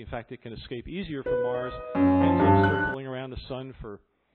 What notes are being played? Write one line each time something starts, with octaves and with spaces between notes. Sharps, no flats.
B4
D#5
F#2
F3
G2
F#6